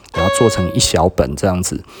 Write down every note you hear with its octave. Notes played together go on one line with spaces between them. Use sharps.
C#5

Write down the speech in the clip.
然后做成一小本这样子，